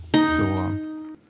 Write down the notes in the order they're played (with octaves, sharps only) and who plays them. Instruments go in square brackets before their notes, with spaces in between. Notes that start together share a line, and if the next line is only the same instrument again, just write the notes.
[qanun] D#4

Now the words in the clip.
Så,